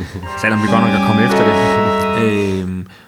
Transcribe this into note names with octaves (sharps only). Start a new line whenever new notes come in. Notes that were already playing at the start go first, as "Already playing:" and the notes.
G3 C5 A#5
G3 C#4 G4 G#5 D6 G#6
G#3 F#4 A4 D#5 E5 A#5
D#6